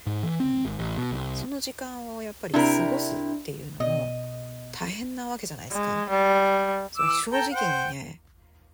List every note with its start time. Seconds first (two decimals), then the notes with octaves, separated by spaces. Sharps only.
0.06 G#2
0.23 E3
0.40 C4
0.65 G#1
0.79 A1
0.98 B2
1.11 C2
2.54 C3 D4 E4 A#4
3.80 B2 D#5
5.72 G#3
6.09 G3
6.97 E3 D6 E6
7.32 A4 G5 A#5
7.52 C5 F#5 G5